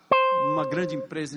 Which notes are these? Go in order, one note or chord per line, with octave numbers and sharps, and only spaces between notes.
C5